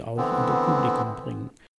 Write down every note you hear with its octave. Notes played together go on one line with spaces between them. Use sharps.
D3 E3 B3 C4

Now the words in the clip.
auch unter Publikum bringen.